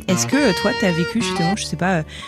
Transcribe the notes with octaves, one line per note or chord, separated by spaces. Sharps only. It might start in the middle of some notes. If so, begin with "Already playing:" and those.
A#2
A#4
F#3
G4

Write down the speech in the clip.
Est-ce que toi, tu as vécu justement, je sais pas,